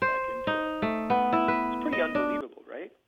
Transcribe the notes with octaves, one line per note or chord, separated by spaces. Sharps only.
C5
D#4
A3
B3
E4
B4
D#5
D4